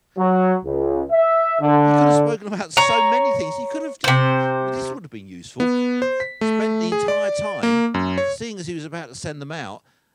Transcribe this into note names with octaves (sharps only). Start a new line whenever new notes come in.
F#3
C#2
E5
D3
C#5 A#5
C3 C5
B3
C5
B6
A3
G#4
D5
A#3
F#2
C#5